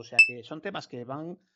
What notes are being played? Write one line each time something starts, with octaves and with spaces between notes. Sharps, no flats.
E7